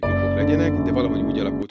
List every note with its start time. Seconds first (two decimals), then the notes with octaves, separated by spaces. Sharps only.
0.03 F#1 D5
0.40 D3
0.76 F#2
1.13 G#3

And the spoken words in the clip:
klubok legyenek, de valahogy úgy alakult,